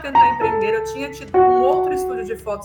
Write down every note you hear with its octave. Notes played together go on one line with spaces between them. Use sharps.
A#5
A4
F#4